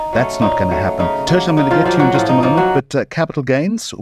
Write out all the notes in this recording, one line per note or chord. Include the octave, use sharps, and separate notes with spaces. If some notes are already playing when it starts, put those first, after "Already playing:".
Already playing: D#4
F#3 A3 C#4
A#2 D#4
F#3 A3 C#4
C#3 D#4
F#3 A#3
C#3 D#4
F3 F4
F3 F#3 A#3 F4
F#3 F#4
A2 F3 F4
D#4
F3 A#3 C#4 D#4
F#3 F#4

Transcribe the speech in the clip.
That's not going to happen. Tersh, I'm going to get to you in just a moment, but uh, capital gains,